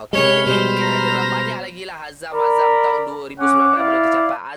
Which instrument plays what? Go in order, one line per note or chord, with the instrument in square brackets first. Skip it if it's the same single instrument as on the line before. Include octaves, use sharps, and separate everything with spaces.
[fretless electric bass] C3 G#3 [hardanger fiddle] C#5 [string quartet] B5 F6 [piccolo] G7
[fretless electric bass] B2 G3 G#3 [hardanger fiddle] C5
[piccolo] A#5
[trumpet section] A#4 D5 B5
C#4 F#5 D6
E4 D5 F5